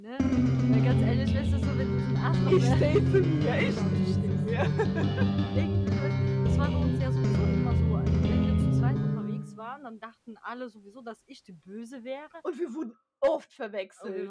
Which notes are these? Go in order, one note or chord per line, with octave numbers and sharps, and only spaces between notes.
F2 C4
C3 B3
A#3
C3 B3
C3
A#3
F2 A3
F2
F2
F2
C3 G3
C3
C3
C3
C3 F#3
C3
F2 D3
C3 D#3
E3
D3 F3
D3 D#3
G2 D#3
D3 E3
G3
D3 F#3
G2
G2
D3
D3
D3
G2
G2
G2
G2
G2
G2
G#3
C3 G3
C3
C3
E2
E2
C3
C3
C3
G#3
E2 G3
C3
E2
C3
E2 G#3
G3
E2 G#3
E2
C3
D3
D3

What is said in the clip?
ne? Weil ganz ehrlich, weißt du, so, wenn du so ein Arschloch ich wärst. stehe zu mir, ich Genau, du stehe zu mir. zu dir, ne? Irgendwie, weißt, das war bei uns ja sowieso immer so, wenn wir zu zweit unterwegs waren, dann dachten alle sowieso, dass ich die Böse wäre. Und wir wurden oft Und wir verwechselt.